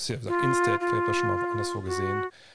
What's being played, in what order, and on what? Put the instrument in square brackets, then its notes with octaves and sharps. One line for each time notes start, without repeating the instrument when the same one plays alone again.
[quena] F4
F4
F#4